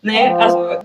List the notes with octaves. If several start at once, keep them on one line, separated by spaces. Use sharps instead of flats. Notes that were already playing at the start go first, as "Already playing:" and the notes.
B3
C4
F3